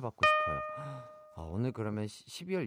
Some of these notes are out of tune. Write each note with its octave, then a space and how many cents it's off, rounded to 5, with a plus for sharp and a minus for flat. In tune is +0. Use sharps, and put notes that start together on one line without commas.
D#5 -25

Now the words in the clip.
받고 싶어요. 아, 오늘 그러면 12월